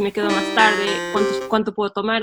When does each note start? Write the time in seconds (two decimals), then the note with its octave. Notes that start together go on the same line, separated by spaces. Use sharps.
0.23 E4
0.29 G3 D#4
0.58 F#3
0.87 F3
1.16 C3 G4
1.41 C3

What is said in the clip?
me quedo más tarde, ¿cuántos, ¿cuánto puedo tomar?